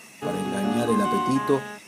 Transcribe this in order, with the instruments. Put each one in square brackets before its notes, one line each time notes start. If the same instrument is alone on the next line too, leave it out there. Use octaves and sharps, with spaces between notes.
[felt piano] D3 A#3 [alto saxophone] G#4
[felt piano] B2
D#1 A#2 D4
[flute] C6
[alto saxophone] F#4
G#3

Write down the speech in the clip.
para engañar el apetito,